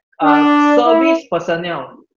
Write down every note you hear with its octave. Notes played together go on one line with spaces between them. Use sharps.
D4
E4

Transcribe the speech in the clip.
uh service personnel